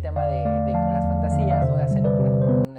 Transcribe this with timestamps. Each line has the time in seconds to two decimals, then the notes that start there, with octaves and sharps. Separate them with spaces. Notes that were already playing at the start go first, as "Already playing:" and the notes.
Already playing: E2
0.16 D3 D5 F5
0.45 A3 D5 F5
0.74 F3 F5 A5
1.04 E2
1.32 D3 F5
1.42 E5
1.51 D5 F5
1.61 C3 C5 E5
1.91 G3
2.04 B4 D5
2.19 C3
2.42 C5
2.49 B3 B4